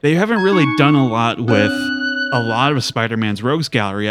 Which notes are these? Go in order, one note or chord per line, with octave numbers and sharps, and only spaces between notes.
A#5 G#6
D#4 C#6
C4 D4 C#5 F#6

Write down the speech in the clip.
they haven't really done a lot with a lot of Spider-Man's rogues gallery.